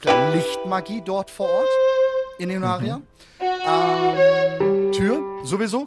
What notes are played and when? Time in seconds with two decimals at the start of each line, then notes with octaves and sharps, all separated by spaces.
0.07 E4 G4 B4
1.41 C5
3.42 F#4
4.16 C#5
4.60 G3